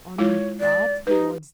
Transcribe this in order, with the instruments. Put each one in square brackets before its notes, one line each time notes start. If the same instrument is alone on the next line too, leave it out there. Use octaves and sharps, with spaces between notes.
[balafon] G#3 E4 F4 [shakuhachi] C#5
[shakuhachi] D5
[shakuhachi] D#4 [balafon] G4 B4